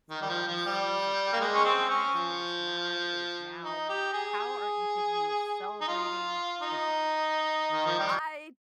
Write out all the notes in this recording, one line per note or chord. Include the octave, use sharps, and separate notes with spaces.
D#3
G3
F3
F3
G3
A#3
G#3
C#4
C4
C#4
F3
D#4
G4
G#4
G#4
D#4
F4
D#4
D#3
F3
G3